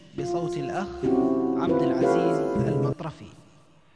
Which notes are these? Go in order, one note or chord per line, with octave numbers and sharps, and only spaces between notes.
F4
C4 C#4 E4 F#4 G4
E4 F4 B4 C5
G4 A4 B4 C#5 F5
C3 G#3